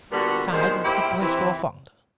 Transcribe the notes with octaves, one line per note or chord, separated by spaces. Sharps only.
A#2 D3 G3 B3 F#4 A4
A#2 D#3 G#3 B3 C5
E4 G4 C5 E5 F5 B5
E3 C4 E4